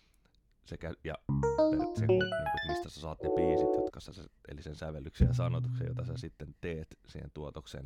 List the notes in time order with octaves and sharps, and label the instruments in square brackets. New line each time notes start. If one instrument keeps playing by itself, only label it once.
[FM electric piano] C#2
A#4
D#4
F4
A2
F#3
F#6
E5
G#5
A6
F4
[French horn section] D#4 E4 F#4 A4 B4 C#5
[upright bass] B2 C4